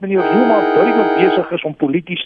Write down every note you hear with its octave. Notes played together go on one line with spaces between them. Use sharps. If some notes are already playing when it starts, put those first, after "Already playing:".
D#4 E4 G#4 A#4 F#5 G5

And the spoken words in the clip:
meneer Zuma duidelik besig is om polities